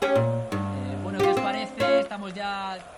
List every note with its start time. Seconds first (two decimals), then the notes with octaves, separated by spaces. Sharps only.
0.02 C#4 G4 G#4
0.15 A#2
0.52 G2
1.20 F4 G4
1.37 C4
1.80 C#4 F4